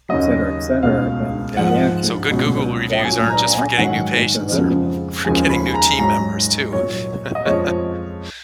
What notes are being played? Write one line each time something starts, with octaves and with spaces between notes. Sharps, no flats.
D#2 C#3 F#3 D#5
C#2 B2 G#3 F5
G#2 F3 G#3 F#5
C#2 B2 F#3
A#2 F#3 G#5
A#5
G#5
G#2 D#3 F#3 F#5
F2 C#3 F3 G#3
D#2 C#3 F3 G#3 G#5
B5
A#5
G#2 F#3 A#5
A#2 F#3 C#5
D#5
F2 F3 G#3 C#5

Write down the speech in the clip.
et cetera et cetera. And yeah. so good google you know, reviews aren't just for getting new patients or for getting new team members too. Mm-hmm.